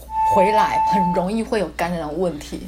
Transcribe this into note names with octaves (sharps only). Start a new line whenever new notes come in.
A5